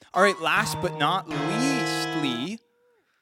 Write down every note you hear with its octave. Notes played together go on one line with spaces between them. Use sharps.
B5 C#6
D#3 A5 A#5
D3 D#3 E4 F4 A4 C5 G#5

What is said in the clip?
All right, last but not leastly,